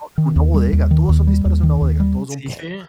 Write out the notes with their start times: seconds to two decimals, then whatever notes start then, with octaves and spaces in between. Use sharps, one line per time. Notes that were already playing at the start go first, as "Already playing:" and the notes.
0.18 D#3
0.36 D#2
0.54 G3
0.73 D#2
0.91 D#3
1.09 D#2
1.27 G3
1.45 D#2
1.63 D#3
1.82 D#2
2.00 G3